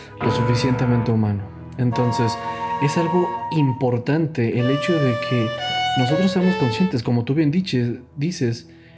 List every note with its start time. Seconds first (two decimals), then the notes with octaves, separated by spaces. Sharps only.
0.21 C#2 A#2 A#3 F4 A4 B4
1.92 A#3 C#5 A#5
4.61 D5
5.60 F#5
6.10 C#5
6.41 A4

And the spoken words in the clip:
lo suficientemente humano. Entonces, es algo importante el hecho de que nosotros seamos conscientes, como tú bien dices,